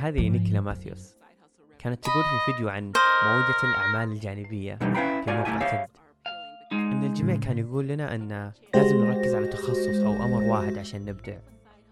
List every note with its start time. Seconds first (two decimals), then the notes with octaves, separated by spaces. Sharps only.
0.18 G#2 F3
0.71 F#2
2.05 D#5 B5
2.95 A#4 C5 D#5
4.80 B2 D3 E3 G3 D#4
4.94 C#4 E4 B4 F5 G5 B5
5.27 F4 F#4 D5 F5 G#5
5.45 C2 A3 C#4 E4 G4 G#5
5.61 G4 C#5 E5 F5
6.26 F5
6.71 G#3 D#4
7.19 A2 C#3
8.73 G#3 F#4 G4 C5 A#6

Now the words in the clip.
هذه نيكولا ماثيوس كانت تقول في فيديو عن موجة الأعمال الجانبية في موقع تد أن الجميع كان يقول لنا أن لازم نركز على تخصص أو أمر واحد عشان نبدع